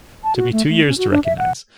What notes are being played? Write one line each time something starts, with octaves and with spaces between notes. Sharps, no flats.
A5
F#4
A3
A3
C#4
F#4
D4
E5
F#5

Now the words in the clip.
It Took me two years to recognize.